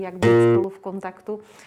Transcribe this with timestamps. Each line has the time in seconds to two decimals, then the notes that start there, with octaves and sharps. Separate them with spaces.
0.22 A#2